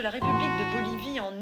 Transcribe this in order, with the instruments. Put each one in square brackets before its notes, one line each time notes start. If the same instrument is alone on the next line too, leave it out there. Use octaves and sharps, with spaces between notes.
[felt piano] A1 [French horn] F#4 [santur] A5 C6